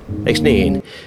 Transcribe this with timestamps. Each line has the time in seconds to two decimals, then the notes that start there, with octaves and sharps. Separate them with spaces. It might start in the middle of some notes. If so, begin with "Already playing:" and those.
0.09 G#2
0.24 D#3 A#3
0.40 D#2
0.57 C#3 G3